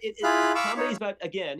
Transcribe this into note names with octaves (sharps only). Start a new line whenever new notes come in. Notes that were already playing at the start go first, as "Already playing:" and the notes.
E4 F4 G#4 F5 B5 F#6
F5 B5 C#6 D6 E6
D#4 C#5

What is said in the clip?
It, it, comedy is about again.